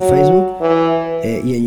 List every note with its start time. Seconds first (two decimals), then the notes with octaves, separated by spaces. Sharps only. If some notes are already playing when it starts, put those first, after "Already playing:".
Already playing: F#3
0.61 E3